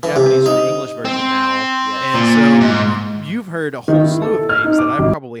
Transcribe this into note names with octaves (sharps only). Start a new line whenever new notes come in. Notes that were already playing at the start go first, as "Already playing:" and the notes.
E3
C3
D#4
C4
A#2
G#2
D#3
E4
A4
F6
D#4
D6
G#1